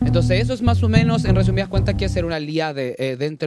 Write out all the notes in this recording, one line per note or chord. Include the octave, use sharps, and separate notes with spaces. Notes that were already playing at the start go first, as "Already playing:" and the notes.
D#1 A#2 B3
F#2
B2 D#3 F3 B3
D#1 G#1 A#2 F#3
A#1 G2
C2 G2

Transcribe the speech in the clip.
Entonces eso es más o menos, en resumidas cuentas, que ser una aliada eh, dentro